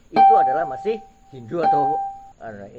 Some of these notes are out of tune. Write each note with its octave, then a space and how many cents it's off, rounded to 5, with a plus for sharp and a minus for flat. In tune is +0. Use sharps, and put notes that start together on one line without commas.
G5 -5
G5 +10